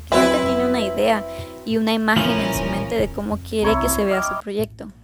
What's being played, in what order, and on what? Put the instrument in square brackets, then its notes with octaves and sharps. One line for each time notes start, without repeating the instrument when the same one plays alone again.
[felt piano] F#3 C4 E5 [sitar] E4 B4
[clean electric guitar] A#2 E3 F3 [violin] C#4 A#4
[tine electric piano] C2 C4 [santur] E4 C#5 A#5
[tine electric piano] D#5 D6 F6 [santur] G5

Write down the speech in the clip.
cliente tiene una idea y una imagen en su mente de cómo quiere que se vea su proyecto